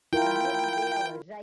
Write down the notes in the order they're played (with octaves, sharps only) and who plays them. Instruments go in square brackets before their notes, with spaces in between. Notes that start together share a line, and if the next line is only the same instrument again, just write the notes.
[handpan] E4 F4 A#4 [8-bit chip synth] G5